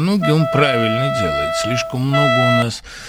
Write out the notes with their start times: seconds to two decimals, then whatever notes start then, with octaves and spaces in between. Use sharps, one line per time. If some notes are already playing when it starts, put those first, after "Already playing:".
0.22 E5
0.39 E5
2.14 E5